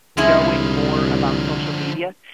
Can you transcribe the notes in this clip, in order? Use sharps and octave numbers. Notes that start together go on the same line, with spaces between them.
C2 D3 F3 G#3 C#4 E4